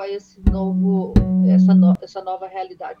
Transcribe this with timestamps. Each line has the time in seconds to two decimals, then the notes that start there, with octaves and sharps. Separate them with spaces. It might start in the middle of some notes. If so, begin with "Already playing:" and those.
0.47 F#3
1.16 F#3